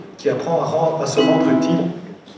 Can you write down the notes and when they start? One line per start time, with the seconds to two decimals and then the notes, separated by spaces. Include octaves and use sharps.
1.17 E3 C4 D#4 B4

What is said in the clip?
qui apprend à, se rendre utile